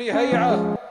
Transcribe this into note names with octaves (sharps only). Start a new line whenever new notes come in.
C#4
F3
G#3